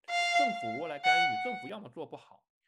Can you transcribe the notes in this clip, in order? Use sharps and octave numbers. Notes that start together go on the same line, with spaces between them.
F5
F#5